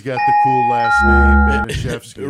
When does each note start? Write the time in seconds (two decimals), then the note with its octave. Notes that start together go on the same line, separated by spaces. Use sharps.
0.17 G#5 A#6
0.80 F6 A#6
0.95 C#2